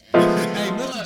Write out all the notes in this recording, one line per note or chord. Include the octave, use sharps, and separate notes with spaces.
F3 G#3 A3 B3 F4